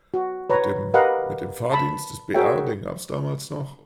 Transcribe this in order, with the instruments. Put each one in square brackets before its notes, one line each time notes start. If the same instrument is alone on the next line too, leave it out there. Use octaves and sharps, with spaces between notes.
[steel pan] F#4
B4 C#5 A#5
G4 A#4 B4 D#5 F5 F#5
A5 B5
F#4 G#4 A#4 C#5 E5 G5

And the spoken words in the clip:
mit dem, mit dem Fahrdienst des BR, den gab es damals noch.